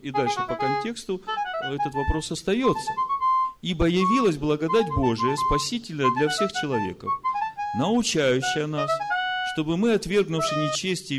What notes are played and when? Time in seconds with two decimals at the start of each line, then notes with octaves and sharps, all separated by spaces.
0.14 G#4
0.26 G#4
0.37 F#4
0.49 E4
0.59 G#4
1.28 A4
1.37 G#5
1.45 F#5
1.54 E5
1.62 F#5
1.79 G#5
1.96 A5
2.64 C6
2.76 A5
2.87 A5
2.98 C6
3.09 C#6
3.21 C6
4.01 C#6
4.69 C6
4.80 G#5
4.91 C6
5.03 A5
5.20 C6
5.28 A5
5.38 C6
6.04 C6
6.17 A5
6.27 F#5
6.39 E5
6.55 F#5
6.73 A5
7.07 C#6
7.25 C6
7.35 G#5
7.41 A5
7.58 G#5
8.43 F#5
8.78 D#5
8.88 E5
9.00 G#5
9.11 F#5
10.39 E5
10.48 D#5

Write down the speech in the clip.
И дальше по контексту этот вопрос остается– Ибо явилась благодать Божия, спасительная для всех человеков, научающая нас, чтобы мы, отвергнувши нечестие